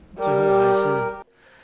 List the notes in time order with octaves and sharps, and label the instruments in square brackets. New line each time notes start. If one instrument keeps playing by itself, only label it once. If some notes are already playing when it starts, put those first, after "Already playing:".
[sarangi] G3 [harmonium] G4 A#4